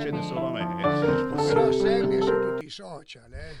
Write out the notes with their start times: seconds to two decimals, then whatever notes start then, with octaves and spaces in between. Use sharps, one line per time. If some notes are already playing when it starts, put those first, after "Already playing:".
Already playing: D3
0.13 F3
0.37 E4
0.60 F3
0.84 D3 D5
1.02 A#4
1.08 C4
1.32 D3
1.38 A4
1.50 A#4
1.56 C3 A4
1.80 G3
2.04 C3
2.21 A4
2.27 C4 A#4